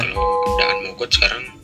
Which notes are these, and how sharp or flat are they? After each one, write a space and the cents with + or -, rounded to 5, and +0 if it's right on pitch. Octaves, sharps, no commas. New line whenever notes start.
B4 +0 G#5 +0 C6 -20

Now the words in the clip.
kalau daan mogot sekarang